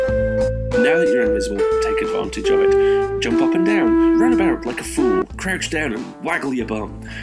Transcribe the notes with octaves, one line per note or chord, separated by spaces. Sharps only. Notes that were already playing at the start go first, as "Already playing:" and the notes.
Already playing: C5
B4
A4
G4
E4
E4
F#4